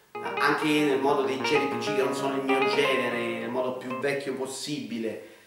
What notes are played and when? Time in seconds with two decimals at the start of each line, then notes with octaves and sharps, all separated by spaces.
0.15 A#2 G#4
0.25 A#4
0.31 G3
0.37 G#4
0.47 A#2
0.62 A#2 A#4
0.78 G3
0.93 A#2
1.09 G#3
1.24 A#2
1.40 A#2 A#4
1.55 A#2 G#4
1.72 A#2
1.87 G#3
2.03 C#3
2.19 G#3
2.33 C#3
2.49 C#3 G4
2.62 G#3 G#4
2.73 A#4
2.81 C#3 C5
2.97 C#3
3.12 F3
3.28 C#3
3.43 G3
3.59 C3
3.75 G3
3.90 C3 C5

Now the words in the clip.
anche nel modo dei JRPG che non sono il mio genere, nel modo più vecchio possibile,